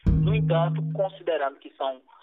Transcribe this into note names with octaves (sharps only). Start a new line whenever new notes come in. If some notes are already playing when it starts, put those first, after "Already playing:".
D#3 C4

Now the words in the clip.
No entanto, considerando que são